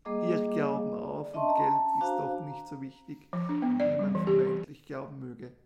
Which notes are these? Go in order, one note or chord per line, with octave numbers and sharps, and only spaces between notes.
G3 A#3 G#4 D#5 D6
D5
D4 D#5 E5 A5 C6 C#6
C#4 A5 A#5
D4 F#4 C5 F5 A#5
F3
D4
B3
D5
G3
E3
G4
E3